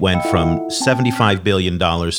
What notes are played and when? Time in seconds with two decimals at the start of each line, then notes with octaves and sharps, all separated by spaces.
0.14 D#5 F5 G5 B5 E6 C#7
0.25 E4 F4 A4 E5 F#5
0.80 C4 C#4 G5 A5
1.16 F6 B6